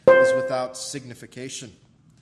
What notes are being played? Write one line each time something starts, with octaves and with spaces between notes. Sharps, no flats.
C5